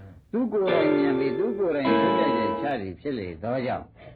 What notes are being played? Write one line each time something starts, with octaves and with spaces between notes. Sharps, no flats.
F4 G4 A4 C#5 D5
A3 A#3 C#4 E4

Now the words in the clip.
သူကိုယ်တိုင်မြင်ပြီးသူကိုယ်တိုင်ဆုံးဖြတ်ချက်ချသည်ဖြစ်လေတော့ကြောင့်